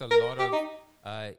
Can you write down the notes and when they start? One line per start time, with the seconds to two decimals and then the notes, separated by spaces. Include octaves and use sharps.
0.11 A#4
0.39 G4
0.52 D#4